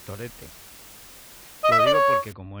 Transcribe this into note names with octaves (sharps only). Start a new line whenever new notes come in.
D#5
E5
D#5
D5
C#5